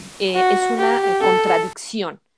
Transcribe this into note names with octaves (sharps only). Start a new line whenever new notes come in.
F#4
G4
A4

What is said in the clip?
es una contradicción.